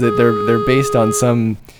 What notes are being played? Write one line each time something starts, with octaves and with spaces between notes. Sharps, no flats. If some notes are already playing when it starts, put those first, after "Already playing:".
G#4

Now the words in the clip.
that they're they're based on some